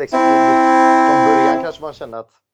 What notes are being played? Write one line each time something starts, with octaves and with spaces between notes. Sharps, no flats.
C4 E4